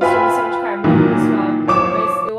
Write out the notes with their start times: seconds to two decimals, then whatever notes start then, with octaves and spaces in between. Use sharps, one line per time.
0.01 F4 B4 E5 G5 G#5 B5
0.84 A#2 D#3 E3 F#3
1.67 F3 C#5 D6 E7